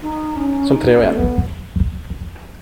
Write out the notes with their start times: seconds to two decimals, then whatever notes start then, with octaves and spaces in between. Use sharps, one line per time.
0.01 D#4
0.35 C#4
0.70 D#4
0.94 C#4
1.09 A3
1.16 B3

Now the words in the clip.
Som tre og én.